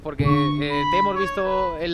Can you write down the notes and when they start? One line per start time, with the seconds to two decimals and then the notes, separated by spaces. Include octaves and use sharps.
0.20 C#3
0.26 D3 C#6
0.71 B5
1.15 C#5
1.45 B4